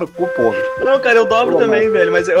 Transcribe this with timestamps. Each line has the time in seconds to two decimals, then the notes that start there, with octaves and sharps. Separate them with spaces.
0.15 C5
1.43 G4
1.54 A4